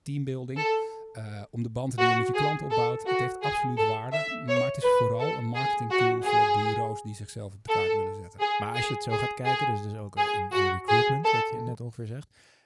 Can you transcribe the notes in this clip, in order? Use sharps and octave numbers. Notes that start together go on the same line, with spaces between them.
A4
F#4
G#4
A4
F#4
G#4
A4
E5
C#5
B4
A4
G#4
F#4
G#4
A4
G#4
G#4
G#4
G#4
G#4
F#4
G#4
A4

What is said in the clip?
teambuilding. eh, om de banden die je met je klant opbouwt. Het heeft absoluut waarde. Maar het is vooral een marketing tool voor bureaus die zichzelf op de kaart willen zetten. Maar als je het zo gaat kijken, dus, dus ook in, in recruitment, wat je net ongeveer zegt.